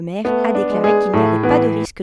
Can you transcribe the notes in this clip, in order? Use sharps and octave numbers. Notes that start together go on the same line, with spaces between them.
A3 B3
D4
G#3
G#4
A2 A3
E3 B3